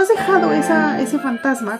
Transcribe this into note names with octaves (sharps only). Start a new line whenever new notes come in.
F3 A3 D4 F4 A4 G5
F5